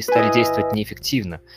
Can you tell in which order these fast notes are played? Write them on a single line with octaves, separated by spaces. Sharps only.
B4 G#5 E4 D#5